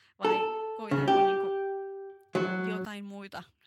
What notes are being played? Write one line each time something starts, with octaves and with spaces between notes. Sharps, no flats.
A4
C#3
G4
F#3